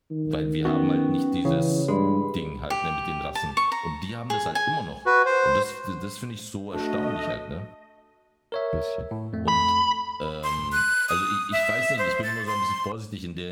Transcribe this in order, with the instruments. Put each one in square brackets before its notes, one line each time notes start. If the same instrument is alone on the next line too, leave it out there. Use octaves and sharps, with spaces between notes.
[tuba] D#3
[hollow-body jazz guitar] B3 F#4 [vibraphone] C#4 G5
[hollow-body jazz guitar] C#3 [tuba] E3
[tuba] G2 [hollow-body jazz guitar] G#3 [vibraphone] B5
[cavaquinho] G4
A5
C#6
A#5
G#4
G#5
[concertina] F#4 B4
C5
[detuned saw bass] A3 [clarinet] D4 [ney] F#4 [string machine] D#5
[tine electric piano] A#4 C#5 E5
A2
F2 A3
[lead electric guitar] B5
[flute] C6
F#6
D#6
E5
C5
A6
C6